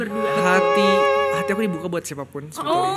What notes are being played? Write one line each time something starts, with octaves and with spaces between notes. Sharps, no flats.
G#4 C#5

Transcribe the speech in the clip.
berdua. Hati hati aku dibuka buat siapa pun sebetulnya.